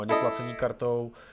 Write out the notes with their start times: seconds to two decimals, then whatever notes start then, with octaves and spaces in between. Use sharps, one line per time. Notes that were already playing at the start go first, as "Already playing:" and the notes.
0.09 E4 A4 D#5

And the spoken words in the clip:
ani placení kartou,